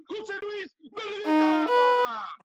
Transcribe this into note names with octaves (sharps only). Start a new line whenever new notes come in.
D#4
B4